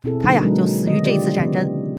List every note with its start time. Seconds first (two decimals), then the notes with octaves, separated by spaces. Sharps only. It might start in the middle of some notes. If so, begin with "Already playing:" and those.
0.04 B2 C4 E4 G#4 A4
0.24 D3 F#3 A#3 D4 D#4 B4
0.43 F#3 G#3 A#4
0.86 D3 D#3 B3 D#5
1.05 F4 G4 D5 D#5
1.40 C#3 B3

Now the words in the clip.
他呀，就死于这次战争。